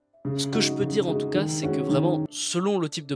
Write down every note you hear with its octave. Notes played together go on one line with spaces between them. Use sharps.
C#3
G#3 D#4 F#4
C#3
G#3 D#4 F#4
D#3
G#3 C#4 F#4
D#3